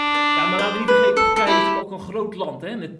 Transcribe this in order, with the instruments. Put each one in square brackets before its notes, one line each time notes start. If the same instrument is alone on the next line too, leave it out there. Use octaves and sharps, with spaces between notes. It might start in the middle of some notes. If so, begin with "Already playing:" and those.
Already playing: [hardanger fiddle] D4
[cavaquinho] D5
C5
B4
A4
A4
[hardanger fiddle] E4 [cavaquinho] G4